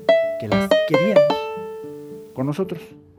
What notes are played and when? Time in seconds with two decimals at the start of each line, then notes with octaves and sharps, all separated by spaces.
0.09 E5
0.52 G3
0.71 D#5
0.94 C5
1.16 D5
1.30 A4